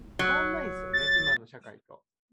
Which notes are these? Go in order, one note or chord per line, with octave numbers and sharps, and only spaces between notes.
F#3
A6